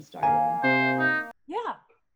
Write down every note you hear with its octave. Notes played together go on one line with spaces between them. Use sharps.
A#3 F5 G#5
C3 C5 E5
D#4